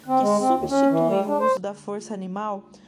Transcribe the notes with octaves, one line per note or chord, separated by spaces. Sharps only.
C4
G#3
C4
D#2
C#4
E3
G3
D4
C5